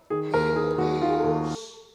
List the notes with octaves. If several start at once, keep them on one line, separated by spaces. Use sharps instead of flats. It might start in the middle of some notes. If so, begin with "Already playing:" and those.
D#3 G#4
D#2 A#4
D#3 G#4
D#2 F#4
D#3 F4
D#2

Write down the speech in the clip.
it will be yours